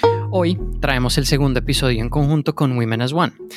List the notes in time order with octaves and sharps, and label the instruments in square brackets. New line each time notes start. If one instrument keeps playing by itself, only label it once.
[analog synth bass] G#2 [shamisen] A#4
[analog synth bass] E1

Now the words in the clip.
Hoy traemos el segundo episodio en conjunto con Women as One.